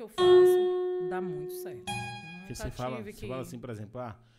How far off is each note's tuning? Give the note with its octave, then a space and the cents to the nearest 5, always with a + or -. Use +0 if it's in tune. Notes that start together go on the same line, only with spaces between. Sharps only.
F#4 -35
G#5 -20